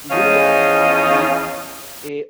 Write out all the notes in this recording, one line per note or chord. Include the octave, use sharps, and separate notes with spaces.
E2 F3 C#4 D#5 F5